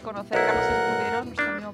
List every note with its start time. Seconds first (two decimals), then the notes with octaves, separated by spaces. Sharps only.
0.33 B1 E4 A#4 F#5
1.38 A#3 D4